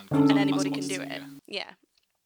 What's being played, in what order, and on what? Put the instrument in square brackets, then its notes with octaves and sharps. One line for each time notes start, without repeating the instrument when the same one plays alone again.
[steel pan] D3 C#4 A4